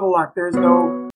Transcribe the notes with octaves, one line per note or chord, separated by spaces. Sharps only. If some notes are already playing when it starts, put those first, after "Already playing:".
B3 F#4 C#5